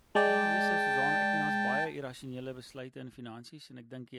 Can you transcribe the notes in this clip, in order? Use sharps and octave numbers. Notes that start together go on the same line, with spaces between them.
G#3 D5 G5 A5